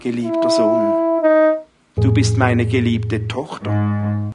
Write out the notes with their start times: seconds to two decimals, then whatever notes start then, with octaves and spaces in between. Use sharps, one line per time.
0.24 E4
1.21 D#4
1.97 F2 A2 G#4
3.62 G#2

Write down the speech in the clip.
geliebter Sohn, du bist meine geliebte Tochter,